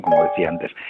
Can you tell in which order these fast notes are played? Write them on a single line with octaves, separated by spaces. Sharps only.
G#5 D5 G5 G#4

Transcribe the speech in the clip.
como decía antes,